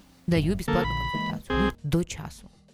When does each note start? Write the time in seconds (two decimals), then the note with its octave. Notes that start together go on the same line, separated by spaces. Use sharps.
0.35 F#1 F#2 A2
0.68 D3 F#3 A#3 B3 A4
0.84 A#1 A#2 D3 B5
1.13 E3 G#3 A#3
1.50 E1 B1 C4 G#4